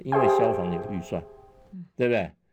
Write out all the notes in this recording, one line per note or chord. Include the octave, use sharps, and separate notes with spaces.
G4 G#4 C5 E5 G5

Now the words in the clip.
因为消防有预算，对不对？